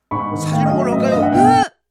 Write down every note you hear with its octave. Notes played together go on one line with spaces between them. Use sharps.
G#2 B5 C#6
D#3
A2 F5 G5
D#5 F5
F#3
E5
A1 D#5
E5
G2 D#5 F5
E5 F#5
B1 F5 G5